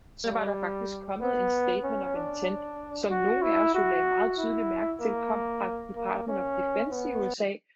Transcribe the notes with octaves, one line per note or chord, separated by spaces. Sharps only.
G3
B3
C#4
D4
F#4
E4
F#4
E4
A#3
A#3
C#4
B3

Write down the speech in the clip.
så var der faktisk kommet en statement of intent, som nogle af os jo lagde meget tydeligt mærke til, kom fra Department of Defense i USA,